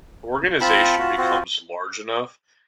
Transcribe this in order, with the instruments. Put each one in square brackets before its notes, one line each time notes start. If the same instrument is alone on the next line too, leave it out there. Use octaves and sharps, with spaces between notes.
[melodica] C4 F4 A5 B5
F4 F#4
C4 F4 F#4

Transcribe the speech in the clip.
organization becomes large enough,